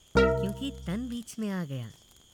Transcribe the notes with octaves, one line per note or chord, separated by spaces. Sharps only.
C2 A#4 E5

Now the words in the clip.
क्योंकि तन बीच में आ गया।